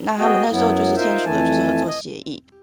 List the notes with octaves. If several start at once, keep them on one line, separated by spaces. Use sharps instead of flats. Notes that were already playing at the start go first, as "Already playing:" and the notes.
B3 F#4 G#4 D#5 G5
F#2 F#3 B3 E4
D#4 F4 A#4 C5 E5
F2 E3 A3 G#5 A5
D#5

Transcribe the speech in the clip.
那他们那时候就是签署了就是合作协议，